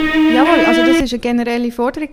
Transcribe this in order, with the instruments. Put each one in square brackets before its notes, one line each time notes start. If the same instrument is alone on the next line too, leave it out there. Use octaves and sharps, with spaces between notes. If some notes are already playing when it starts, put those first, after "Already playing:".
Already playing: [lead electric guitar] D#4
E4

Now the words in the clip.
Jawohl, also das ist eine generelle Forderung.